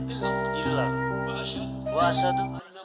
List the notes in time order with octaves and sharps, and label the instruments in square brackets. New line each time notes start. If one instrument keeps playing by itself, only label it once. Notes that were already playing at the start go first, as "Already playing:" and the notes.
Already playing: [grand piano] C2
[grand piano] G3 [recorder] A#4
[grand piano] C2
G3
C2
[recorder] D#5
[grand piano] C2
[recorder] G5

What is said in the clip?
إلا الله. إلا الله. وأشهد وأشهد أن